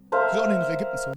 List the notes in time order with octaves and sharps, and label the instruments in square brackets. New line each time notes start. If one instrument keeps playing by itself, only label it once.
[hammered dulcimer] A#4 C5 E5 F5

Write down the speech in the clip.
Sie sind auch nicht nach Ägypten zurück.